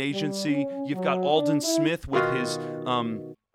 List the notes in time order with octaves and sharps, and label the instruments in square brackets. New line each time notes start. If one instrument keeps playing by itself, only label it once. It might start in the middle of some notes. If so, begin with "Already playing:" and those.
[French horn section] G3
C#4
F#3
D4
E4
[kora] B2 D#3 F4 F#4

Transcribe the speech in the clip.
agency, you've got Aldon Smith with his. Um,